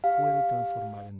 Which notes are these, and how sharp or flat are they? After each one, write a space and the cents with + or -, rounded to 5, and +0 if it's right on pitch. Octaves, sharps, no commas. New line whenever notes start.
G4 +10 F5 +5